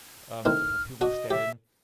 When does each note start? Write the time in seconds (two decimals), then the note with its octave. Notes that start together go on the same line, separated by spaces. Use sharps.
0.45 A2 D#3 C4 F6
1.01 D4 F#4 D#5 D#6
1.30 G4 E5